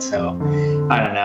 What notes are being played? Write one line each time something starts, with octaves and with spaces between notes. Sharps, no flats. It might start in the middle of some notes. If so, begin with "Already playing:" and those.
Already playing: C4
F2
D3